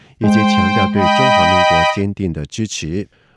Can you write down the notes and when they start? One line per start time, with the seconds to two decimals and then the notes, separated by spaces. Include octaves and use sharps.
0.24 G#3 C5 G5
0.95 D#5 G5 B5